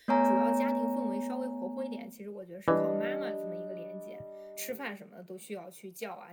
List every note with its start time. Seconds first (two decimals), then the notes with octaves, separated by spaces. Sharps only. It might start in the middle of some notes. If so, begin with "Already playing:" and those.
0.08 A3 B3 C#5 G#5 A#5
2.68 E3 G3 D4 D#5